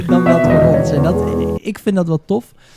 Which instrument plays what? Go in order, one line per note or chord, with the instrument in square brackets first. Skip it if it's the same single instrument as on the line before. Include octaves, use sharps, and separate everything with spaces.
[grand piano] B2
B2 E5
E1
D#5
E1
C#5
E1
E2
G#3
E2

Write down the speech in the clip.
Dat, dan dat van ons. En dat, ik vind dat wel tof.